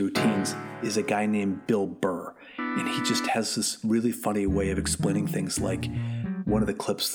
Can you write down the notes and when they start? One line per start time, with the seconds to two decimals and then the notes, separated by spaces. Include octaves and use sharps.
0.16 A2 D3 E3 F#3 G#3
2.59 B3 D4 E4
4.47 D#2 E3 G#3
4.99 D#3 F3
5.57 E1 B1 A#2 D4
5.96 A#2
6.24 F#3 G3
6.47 C2 B2 G3